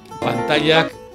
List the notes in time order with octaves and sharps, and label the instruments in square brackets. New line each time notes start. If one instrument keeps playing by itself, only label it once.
[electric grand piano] D3 A#4 D5 [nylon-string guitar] A3 C4 F4
[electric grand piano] A#4 A5
[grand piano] D#2 [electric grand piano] E4
[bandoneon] E3 [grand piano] C#4 D#5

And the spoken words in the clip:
pantailak,